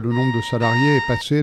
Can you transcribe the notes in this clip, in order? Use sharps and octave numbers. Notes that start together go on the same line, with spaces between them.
A#5
A#5